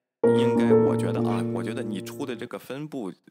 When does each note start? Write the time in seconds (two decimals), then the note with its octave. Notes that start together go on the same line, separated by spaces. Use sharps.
0.23 A#2 A#4
0.55 A#2
0.70 A4
0.85 A#2
1.17 A#2